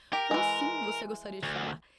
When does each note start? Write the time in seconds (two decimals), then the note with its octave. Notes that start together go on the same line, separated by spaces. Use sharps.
0.13 G4 A#4
0.31 E3 G#3
1.43 D2